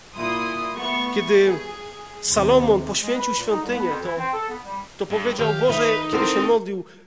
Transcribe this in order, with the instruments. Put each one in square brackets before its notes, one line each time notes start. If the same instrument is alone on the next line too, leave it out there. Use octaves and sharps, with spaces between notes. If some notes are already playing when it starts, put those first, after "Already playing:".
[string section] A#2 E4 C6 D#6
A3 B3 C#6
G#4
D#2 C3
[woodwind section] G#3
B4
A#2
D#4
C2
B3
F2
E3
C4
A4
B3
G3
[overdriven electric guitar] G2
[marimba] D#3 [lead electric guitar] G4 [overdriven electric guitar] F5
[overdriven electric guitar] D#4 [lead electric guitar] B4 [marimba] E5
[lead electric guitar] C4 C5 [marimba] E4 C6 [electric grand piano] A4 A#4 F#5